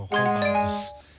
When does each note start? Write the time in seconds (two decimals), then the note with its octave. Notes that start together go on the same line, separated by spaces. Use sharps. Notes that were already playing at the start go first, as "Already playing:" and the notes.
0.12 G#3 F#5 C6 G#6
0.26 F#5
0.42 D5 D7
0.55 G#5